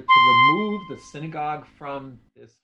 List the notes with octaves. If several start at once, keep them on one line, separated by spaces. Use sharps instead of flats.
C6